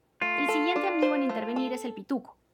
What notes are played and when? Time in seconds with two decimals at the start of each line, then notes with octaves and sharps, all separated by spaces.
0.21 A3 F4
0.48 A4
0.76 D4
1.02 C5
1.29 A3
1.56 A4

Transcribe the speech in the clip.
El siguiente amigo en intervenir es el pituco,